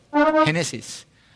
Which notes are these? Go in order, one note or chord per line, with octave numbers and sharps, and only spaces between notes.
D4
D#4
D#4